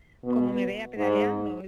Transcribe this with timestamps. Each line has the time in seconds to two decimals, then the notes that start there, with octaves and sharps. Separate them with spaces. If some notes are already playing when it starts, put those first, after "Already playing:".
0.24 B2
0.97 G#2